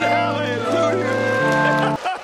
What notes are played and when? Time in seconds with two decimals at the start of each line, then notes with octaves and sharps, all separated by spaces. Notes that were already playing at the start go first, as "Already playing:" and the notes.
Already playing: A2 F3 B3 D4 F5
0.61 A2 G#3 B3 D4 E5
1.00 C5
1.40 D3 F3 A3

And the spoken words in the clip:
Hallelujah.